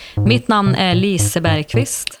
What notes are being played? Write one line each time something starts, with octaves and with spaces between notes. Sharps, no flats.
G#2
A#2
C3
A#2
G#2
G#2
A#2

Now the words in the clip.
Mitt namn är Lise Bergqvist.